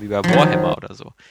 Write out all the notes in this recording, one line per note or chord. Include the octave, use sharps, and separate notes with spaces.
D#3 F3 F#3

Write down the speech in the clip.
wie bei Warhammer oder so.